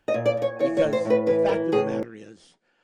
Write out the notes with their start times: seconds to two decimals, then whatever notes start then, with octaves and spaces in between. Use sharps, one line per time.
0.08 D#5
0.14 A#2
0.26 D5
0.37 A#2 C#5
0.59 E3 C#5
0.77 C#5
0.82 A2
0.93 C5
1.05 A2
1.10 B4
1.26 E3 B4
1.49 E3 A#4
1.72 A2 G#4